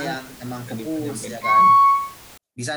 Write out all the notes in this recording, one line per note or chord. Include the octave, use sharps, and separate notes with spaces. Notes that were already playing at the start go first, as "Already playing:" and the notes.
C#6